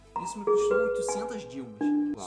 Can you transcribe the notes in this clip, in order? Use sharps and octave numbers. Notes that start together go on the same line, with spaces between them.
A#5
G#4
B4
G#5
D4